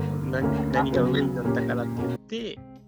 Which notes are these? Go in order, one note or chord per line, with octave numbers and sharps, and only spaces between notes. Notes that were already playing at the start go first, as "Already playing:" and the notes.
Already playing: G2 D3 A#3
D2 D3 A#3 C#4
C#3 F#3 B3
A#2 A#3 C#4 G4
B2 A#3 C#4 F#4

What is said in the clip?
何何が上に乗ったからって言って